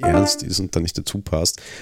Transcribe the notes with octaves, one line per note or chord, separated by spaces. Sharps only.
F4
D4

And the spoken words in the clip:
ernst ist und dann nicht dazu passt,